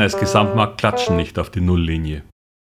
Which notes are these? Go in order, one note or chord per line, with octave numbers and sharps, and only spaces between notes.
G3
B3
A3